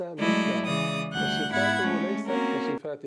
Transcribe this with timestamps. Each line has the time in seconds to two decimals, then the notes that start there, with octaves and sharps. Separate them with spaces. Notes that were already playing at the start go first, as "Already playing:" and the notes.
0.19 F#3 G#3 A3 E4 D5 D#5
0.66 C#3 E3 G#3 D5 D#6
1.13 D2 G3 F#5 F#6 G6
1.52 G#2 B3 E4 F#5 B5 G#6
1.82 G#3 A3 C#4
2.26 A#3 C4 C#4 F#4 A#4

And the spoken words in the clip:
مثلها وصفاته ليست كصفات